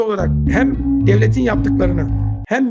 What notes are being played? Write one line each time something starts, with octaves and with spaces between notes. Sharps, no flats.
D2
B1 C#4
B1 C#4
A2
B1
G#1 C#4
G#1
G#1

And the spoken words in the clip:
olarak hem devletin yaptıklarını hem